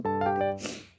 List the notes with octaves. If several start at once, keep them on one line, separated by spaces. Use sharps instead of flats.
G2 A4 A5
F5
G4 G5
D5